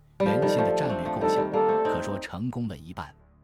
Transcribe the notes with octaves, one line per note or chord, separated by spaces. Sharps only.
G3
F3 A4
D#3 G3
F3 A3
D4
A3 C4
F3 A3
D#3 G3 A4
D#3 G3
G3 A#3 A4
A3 C4
C4 D#4